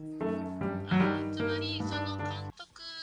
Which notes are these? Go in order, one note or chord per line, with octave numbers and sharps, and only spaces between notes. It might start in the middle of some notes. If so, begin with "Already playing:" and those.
Already playing: D#3
F#2 A3
G2 G3
F#3
D#3 G3
G2 A#3
G2
D4
D3 D4